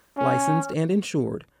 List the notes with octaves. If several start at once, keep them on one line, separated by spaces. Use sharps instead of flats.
C#4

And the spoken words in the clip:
Licensed and insured.